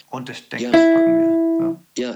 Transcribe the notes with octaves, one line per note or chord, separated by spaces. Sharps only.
E4